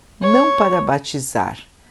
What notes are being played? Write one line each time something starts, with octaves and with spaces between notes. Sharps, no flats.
C#5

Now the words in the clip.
não para batizar,